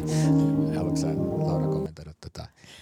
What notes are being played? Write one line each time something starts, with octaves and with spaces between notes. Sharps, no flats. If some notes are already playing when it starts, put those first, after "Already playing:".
Already playing: D#2
D#3
C#4
G#3
D#2
D#3
C#4
G3
F2
D#3
C4
G3